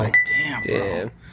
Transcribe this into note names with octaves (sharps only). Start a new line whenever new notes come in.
B6